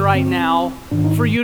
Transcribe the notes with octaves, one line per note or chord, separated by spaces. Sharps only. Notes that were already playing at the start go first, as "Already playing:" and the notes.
Already playing: G2 D3
C4
G#2 D#3 D4
D#4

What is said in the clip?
right now for you